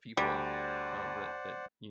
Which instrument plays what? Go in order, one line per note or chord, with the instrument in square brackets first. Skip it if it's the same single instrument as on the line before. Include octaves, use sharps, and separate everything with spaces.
[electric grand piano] D2 [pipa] G3 [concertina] C5 D5 F#5